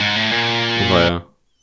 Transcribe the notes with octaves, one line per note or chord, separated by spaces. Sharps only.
G#2
A2
A#2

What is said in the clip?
Oh ja.